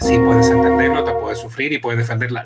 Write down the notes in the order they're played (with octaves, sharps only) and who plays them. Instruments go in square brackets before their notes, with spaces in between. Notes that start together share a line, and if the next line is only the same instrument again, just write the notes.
[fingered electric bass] D#2 G3 C4 [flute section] F#4 A#4 F5